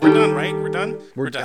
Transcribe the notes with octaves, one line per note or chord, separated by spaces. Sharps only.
D#3 G3 G4 A4